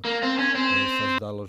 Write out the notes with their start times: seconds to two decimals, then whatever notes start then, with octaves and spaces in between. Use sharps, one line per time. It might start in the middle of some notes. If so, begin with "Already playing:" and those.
0.05 A#3
0.23 C4
0.39 C#4
0.55 C4